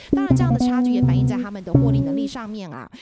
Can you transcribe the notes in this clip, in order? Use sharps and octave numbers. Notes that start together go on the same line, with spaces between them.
C#4
D2 C3 C4
B3
A#3
B3
D2 C3
D2 C3 C#4